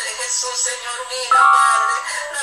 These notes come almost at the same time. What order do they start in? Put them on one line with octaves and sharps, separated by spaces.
E6 G5 F6 C#6 D6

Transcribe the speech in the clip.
de Jesús, Señor, mira, Padre, la